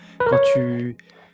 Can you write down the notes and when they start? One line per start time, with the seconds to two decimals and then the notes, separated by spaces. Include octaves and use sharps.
0.20 B4
0.26 A#4
0.33 C#5